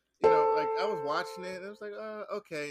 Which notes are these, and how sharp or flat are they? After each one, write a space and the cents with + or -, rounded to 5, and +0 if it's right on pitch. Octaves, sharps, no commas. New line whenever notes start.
A4 +10 C5 +0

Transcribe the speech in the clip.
You know, like I was watching it, and it was like, uh, okay.